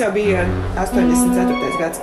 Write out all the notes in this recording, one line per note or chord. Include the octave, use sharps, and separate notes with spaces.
F#2
B3
C#6